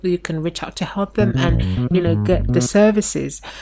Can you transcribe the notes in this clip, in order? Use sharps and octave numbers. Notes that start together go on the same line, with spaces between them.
A#2
C3
A#1
F#2
B2
F3
G#2
G1
B2